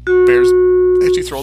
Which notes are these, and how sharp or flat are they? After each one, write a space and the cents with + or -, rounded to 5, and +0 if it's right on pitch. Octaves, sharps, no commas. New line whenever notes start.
F#4 -25